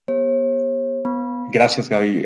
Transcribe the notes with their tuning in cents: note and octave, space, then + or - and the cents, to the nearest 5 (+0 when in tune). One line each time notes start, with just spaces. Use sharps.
B3 -30 G4 +15 C#5 -45
B3 +0 B5 -25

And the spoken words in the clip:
Gracias, Gaby.